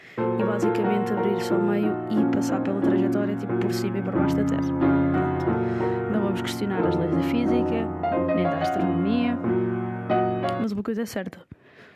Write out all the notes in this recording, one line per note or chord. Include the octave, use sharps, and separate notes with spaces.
A#2 F#3 A4 C5
A#4 C#5
F4 A4
A#2 F#3 F#4 A#4
F#4 A#4
A#2 F3 F4 A4
D#4 F#4
A#2 F3 C#4 F4
C4 D#4
A#2 F#3 C#4 F4
A#2 F#3
F2 C#3 F3
F2 C#3 F3 C#4 F4
D#4 F#4
A#2 F#3 F4 A4
F#4 A#4
A#2 F#3
A#4
F2 D#3 F#3 F4 A4
C#4 F4
F2 D#3 F#3 D#4 F#4
F5
F#2 F3 C5 D#5
C5 D#5
C#5 F5
D#5 F#5
F#2 F3
A#2 F#3
A#2 F#3 D#5 F#5
C#5 F5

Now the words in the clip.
e basicamente abrir-se ao meio e passar pela trajetória tipo por cima e por baixo da Terra. Pronto. Não vamos questionar as leis da física, nem da astronomia, mas uma coisa é certa